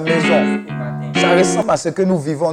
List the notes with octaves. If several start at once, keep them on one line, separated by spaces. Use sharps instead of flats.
E3 F#3 A3 A#3 E4
G#3 C#4 F#4 A4
D2
F3 C#4 F4 F#4 A#4 C#5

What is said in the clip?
maison. jusqu'au matin. Ça ressemble à ce que nous vivons.